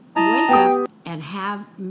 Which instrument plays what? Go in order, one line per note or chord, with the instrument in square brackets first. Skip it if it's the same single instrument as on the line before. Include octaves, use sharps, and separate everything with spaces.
[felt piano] E4 [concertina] D#5 A5 A#5
[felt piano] B3 G4 D#6 [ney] G5